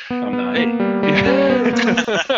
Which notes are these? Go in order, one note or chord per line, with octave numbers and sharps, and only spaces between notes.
B3
B3
A#3
G3
G3
C#4
B3
A#3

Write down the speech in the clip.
i'm not hey. Yeah.